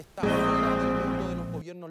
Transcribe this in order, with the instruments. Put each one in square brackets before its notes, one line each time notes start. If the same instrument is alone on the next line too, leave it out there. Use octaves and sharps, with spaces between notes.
[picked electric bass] A#1 G#3 [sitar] G#2 G#4 D#5 [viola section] C4